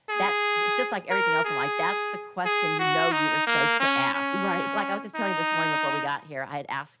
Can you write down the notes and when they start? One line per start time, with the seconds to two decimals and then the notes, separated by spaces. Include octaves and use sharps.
0.09 G#4
1.10 A#4
1.45 G#4
2.45 G#4
2.79 F#4
3.12 D#4
3.47 A#3
3.80 C#4
4.14 C#4
5.15 D#4